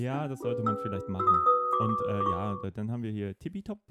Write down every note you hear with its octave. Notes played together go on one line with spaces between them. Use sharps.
C#4
F4 G#4 B4
C#4 E6
F4 G#4 B4
F#4 E6
D#6
E6
B4 D#6
F#4 D6
C#6
D6
B4
D6
F4 C#6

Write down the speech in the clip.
Ja, das sollte man vielleicht machen. Und äh, ja, da, dann haben wir hier Tippitop.